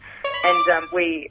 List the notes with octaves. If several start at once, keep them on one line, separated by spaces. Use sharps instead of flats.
C#5
B5
D6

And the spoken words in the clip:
And um, we